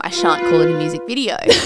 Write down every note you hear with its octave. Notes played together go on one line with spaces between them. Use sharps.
F4 B4